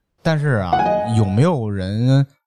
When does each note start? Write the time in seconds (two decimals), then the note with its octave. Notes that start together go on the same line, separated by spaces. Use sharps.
0.73 F#5
0.79 G#5
0.86 D#5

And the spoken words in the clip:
但是啊，有没有人？